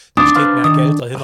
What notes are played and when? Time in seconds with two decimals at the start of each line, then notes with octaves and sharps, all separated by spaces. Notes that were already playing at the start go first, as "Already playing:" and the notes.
0.17 D2 C4 D4 D#6
0.35 B4 C5 F5
0.64 D#3 D#6